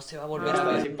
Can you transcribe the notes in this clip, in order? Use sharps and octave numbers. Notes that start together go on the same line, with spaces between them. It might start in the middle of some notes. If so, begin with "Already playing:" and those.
F3
F#4
G3 A#3 D#4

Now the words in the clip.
se va a volver Ya va a estar ver.